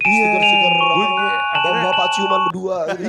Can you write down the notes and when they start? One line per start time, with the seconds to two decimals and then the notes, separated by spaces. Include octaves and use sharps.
0.01 D#7
0.05 G#5 D7 E7
0.42 G#5 D#7 F7
0.81 C#6
1.17 F#6
1.55 A5 E7 F#7
1.93 A5 E7 F#7
2.30 C#6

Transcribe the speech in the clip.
Iya. Stiker-stiker apa Gua namanya. Bapak ciuman berdua gitu.